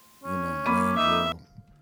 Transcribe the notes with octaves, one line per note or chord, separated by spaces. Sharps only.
C#4
A#3 B5 D6 D#7
D#4 E5